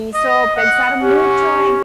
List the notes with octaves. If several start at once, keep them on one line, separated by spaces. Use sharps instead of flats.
D#5
F#5
C#4 G4